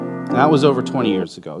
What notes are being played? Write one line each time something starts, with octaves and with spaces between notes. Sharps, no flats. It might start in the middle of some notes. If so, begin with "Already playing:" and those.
Already playing: C3 F3 A#3 D4 G4
C3 F3 A#3 D4 G4
G3 A#3 D4 F#4 A#4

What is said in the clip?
Now, that was over 20 years ago.